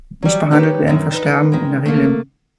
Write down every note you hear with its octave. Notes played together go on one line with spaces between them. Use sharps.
F#3 G3
D#4 E4 G4 B4 C#5
F#2 D#3
D#4 B4
D#3 G#3
A3 A#3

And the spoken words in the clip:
nicht behandelt werden, versterben in der Regel im,